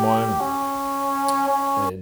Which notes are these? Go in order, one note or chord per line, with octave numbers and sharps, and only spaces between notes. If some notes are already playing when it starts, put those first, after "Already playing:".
Already playing: G4
C#4
C#4